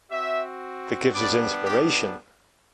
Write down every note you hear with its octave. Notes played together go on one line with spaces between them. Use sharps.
C4 F#4 E5
G3 B3 D4 D5
G4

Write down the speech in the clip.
that gives us inspiration